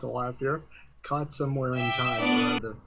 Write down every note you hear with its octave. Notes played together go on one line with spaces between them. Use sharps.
E5 G5 D6
B3 D4 D5 D#6 D7